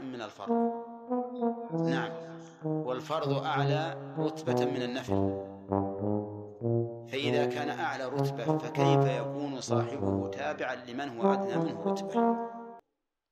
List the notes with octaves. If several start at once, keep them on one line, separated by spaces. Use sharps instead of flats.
A#3
B3
A#3
E3
D#3
C#3
C#3
D#3
B2
G2
G2
G#2
A#2
B2
C#3
D#3
C#3
A#2
G2
G3
E3
G3
A#3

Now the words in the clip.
من الفرض. نعم. والفرض أعلى رتبة من النفل. فإذا كان أعلى رتبة فكيف يكون صاحبه تابعا لمن هو أدنى منه رتبة؟